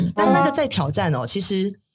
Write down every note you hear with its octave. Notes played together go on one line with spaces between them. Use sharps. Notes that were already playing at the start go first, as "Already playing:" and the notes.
G#3
C4
C#4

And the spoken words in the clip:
嗯、但是那个再挑战哦，其实